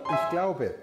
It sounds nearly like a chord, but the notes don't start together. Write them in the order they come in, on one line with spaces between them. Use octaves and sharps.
C6 G#5 E5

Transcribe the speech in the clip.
ich glaube,